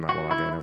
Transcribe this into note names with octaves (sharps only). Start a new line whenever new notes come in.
F#4
E4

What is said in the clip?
that while I get in her